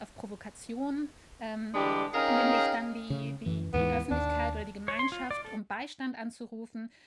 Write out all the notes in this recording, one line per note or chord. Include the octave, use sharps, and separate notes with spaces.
D3 E3 G3 G#3 D4 G4
C#4 D#4 G#4 A#4 F5 G5
C#3
F#2 E3
D#2 G#2 E3 B3
D#2 D4
C#5
C6
F4
D5
A4